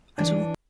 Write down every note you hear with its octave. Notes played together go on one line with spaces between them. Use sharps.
E3 D4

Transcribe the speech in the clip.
Also